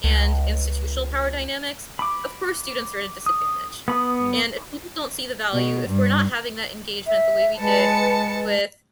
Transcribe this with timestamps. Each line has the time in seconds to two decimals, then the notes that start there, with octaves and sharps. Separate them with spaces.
0.04 C#2
1.99 B5 D6
3.26 D#6
3.88 B3 B5 D#6
5.53 B2
5.88 G2
7.06 E5
7.58 G#3 B4 A5 C#7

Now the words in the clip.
and institutional power dynamics, of course, students are at a disadvantage. Mm. And if people don't see the value, if we're not having that engagement the way we did with